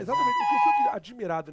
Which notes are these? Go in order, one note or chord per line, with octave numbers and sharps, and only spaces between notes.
B5
G#5